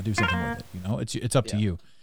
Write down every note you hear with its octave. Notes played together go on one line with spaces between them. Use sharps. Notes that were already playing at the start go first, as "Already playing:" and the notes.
F4
A#4
C5
A#3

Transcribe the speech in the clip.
Do something with it. You know, it's it's up to you.